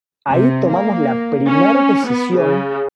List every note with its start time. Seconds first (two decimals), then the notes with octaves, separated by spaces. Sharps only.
0.30 C3
0.68 A#3
1.47 C#4
2.08 B3
2.38 C#3